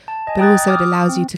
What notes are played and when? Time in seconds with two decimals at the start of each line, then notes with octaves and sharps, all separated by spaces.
0.08 A5
0.27 D#5 G#5
0.39 G5 A#5 D#6 F#6 G#6 A6
0.68 D6 D#6 F6
1.09 C4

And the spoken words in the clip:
but also it allows you to